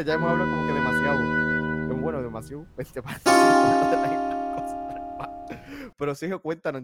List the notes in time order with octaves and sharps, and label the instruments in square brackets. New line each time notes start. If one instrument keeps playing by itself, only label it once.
[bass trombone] D#2 [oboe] B4
[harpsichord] C#4 D#4 F4 G4 A5 C#6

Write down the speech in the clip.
Ya hemos hablado como que demasiado. Eh, bueno, demasiado. Hemos hablado de las cosas. Pero Sergio, cuéntanos.